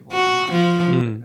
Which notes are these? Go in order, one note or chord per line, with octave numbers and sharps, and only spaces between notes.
F#4
F3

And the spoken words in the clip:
våra marker. Mm.